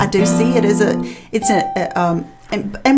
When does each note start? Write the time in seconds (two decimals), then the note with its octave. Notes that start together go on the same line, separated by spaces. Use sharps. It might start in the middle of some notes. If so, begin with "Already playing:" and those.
0.18 F3 B3 A4 D5
1.42 G5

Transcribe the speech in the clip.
I do see it as a. It's a. a um, and, and